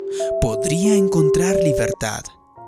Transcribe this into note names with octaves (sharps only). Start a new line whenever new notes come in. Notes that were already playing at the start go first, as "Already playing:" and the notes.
Already playing: G4
E5
G4
G4
G4
D5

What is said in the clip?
podría encontrar libertad